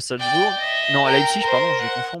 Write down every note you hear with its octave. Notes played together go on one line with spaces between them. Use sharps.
D5 G5
D#5 E5
A#4 G5
A#4 C5
F#5